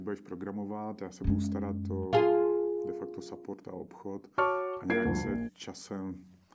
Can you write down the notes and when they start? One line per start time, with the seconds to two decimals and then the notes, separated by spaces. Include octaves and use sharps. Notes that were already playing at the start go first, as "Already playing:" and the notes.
1.24 F#2 G#3
2.13 F4 G#4
4.38 F#4 C#5 A5 C#6 D6 F6
4.90 A#3 F4 A#4 G#6 C7 D7
5.05 D2 G2 F3
5.22 A#1 A#2